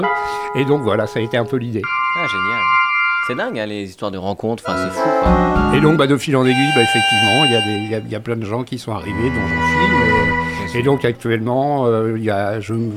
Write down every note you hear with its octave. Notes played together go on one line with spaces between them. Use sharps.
G#4 F5 B5
C6 D6 F6
F#2 B4 E5 F6
C4 C#4 E4 A4 C5
F3 G3 D4 F#4 D#5
D3 G#3 G#4 F6
D4
G5 F7
E2 B4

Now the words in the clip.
eux. Et donc voilà, ça a été un peu l'idée. Ah, génial. C'est dingue, hein, les histoires de rencontres. Enfin, c'est fou, quoi. Et donc, bah, de fil en aiguille, bah, effectivement, il y, a des- il y, a, il y a plein de gens qui sont arrivés, dont j'en fille, mais Bien sûr. et donc actuellement, euh, il y a, je,